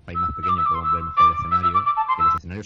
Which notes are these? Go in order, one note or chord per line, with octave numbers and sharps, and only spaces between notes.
E6
E6
D6
E6
D6
C6
E6
D6
E6
E6
D6
D6
A5
C6
E6